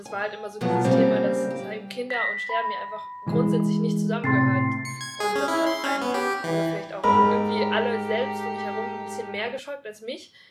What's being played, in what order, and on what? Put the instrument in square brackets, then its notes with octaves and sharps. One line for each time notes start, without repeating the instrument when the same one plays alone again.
[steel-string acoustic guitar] G#5
B2 F3 F#3 B3
C#3 G3 A#3 C4
G4
[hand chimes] A#6 B6
B5
[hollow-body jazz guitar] E3 G#3
[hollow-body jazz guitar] A2 C3 [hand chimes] C6 A6 C7
[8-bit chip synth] C#7
G#6
G#4
C#4
E4
C6
C#4
B3
G4
E3
[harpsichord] G#2 [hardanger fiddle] G4 A4 [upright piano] A#4 [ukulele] B5